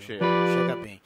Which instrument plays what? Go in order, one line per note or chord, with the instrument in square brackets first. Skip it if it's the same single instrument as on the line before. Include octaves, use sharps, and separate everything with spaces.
[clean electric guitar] F3 B5 [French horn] F4 [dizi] G4 [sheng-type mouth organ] B4 D5